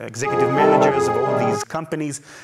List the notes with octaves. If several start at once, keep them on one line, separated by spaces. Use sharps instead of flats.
F2 G#4
C3 D#3 G3 A4
A4
F2 G#4
C3 D#3 G3